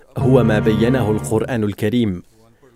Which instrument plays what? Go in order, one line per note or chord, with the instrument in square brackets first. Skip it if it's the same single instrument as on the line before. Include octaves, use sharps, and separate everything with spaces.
[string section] D2 A#3 [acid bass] C#3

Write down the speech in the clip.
هو ما بينه القرآن الكريم